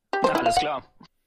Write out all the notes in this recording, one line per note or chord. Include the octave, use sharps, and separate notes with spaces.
G4
C5
E4
F5
F#5